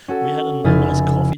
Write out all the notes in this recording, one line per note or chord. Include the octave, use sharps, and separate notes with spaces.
C#4 F#4 A4
F1 C#3 E4 G#5 F6 A6